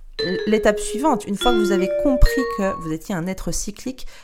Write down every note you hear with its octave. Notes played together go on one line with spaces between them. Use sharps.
A4
G#4
F4
D5
A#4
C#6